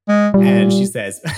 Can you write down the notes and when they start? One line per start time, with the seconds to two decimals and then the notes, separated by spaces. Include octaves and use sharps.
0.08 G#3
0.34 A#2 G3